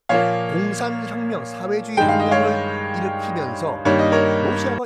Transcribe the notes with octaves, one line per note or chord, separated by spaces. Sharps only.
A#2 F3 A#3 C#5 F5
G2 D#3 G#3 G5
F5
D#5
C#5 F5
G2 D#3 G3 A#3 C#5
D#5
A#4 C#5